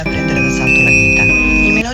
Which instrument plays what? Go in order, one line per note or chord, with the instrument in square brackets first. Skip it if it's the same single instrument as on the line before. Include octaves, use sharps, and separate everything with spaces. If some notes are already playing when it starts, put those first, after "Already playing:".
[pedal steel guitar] E3 G3 C4 [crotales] D7
[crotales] D#7
E7
D#7
[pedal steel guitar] D#3 G#3 B3